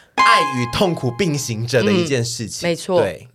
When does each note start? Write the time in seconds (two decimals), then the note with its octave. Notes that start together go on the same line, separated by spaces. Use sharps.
0.18 G#5 C6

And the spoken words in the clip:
爱与痛苦并行着的一件事情。没错，对。